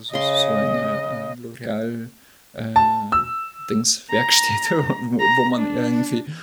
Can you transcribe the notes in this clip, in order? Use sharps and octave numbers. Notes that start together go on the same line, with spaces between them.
C#3 D#5 C6
A5
E6
A#5
A#5
D4